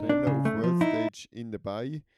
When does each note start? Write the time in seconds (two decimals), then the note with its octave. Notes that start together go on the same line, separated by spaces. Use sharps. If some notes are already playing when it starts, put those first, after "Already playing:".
Already playing: D#4
0.09 D4
0.27 C#3
0.45 A3
0.64 F3
0.81 D#4 E4